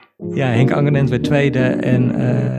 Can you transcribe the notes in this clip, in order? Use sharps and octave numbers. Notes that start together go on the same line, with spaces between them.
G#2 F3 G#3
A#2 F#3 A#3 D4 F4
D#2 D3 F#3
B2 A#3 D4
A#2 F#3 D4 F4
A#1 A#2 F3 G#3 D4
D3 G#3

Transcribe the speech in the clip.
Ja, Henk Angenent werd tweede en